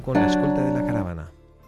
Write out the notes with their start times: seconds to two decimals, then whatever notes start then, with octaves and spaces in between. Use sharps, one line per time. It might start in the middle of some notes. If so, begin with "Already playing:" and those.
0.15 F#3 D4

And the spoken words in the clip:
con la escolta de la caravana.